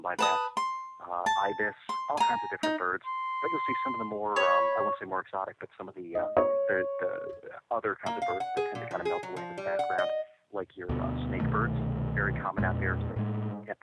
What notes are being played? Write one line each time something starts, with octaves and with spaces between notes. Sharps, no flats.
B4 A5 D#6
C6
A5
C6
G#5 A#5
D#4
C6
C#5 B5
D#5
C#5
A#3
F5
F#5
G#4
A#2
F3
G#4
F#3
F3
G3
F#5
D#5
D2 B2
C2 B2 D#3 A3
E2 A#2 G#3
A2 G#3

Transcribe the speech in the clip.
by that, uh, ibis, all kinds of different birds. But you'll see some of the more, um, I won't say more exotic, but some of the, uh, the, the other kinds of birds that tend to kind of melt away into the background, like your uh, snake birds, very common out there as they get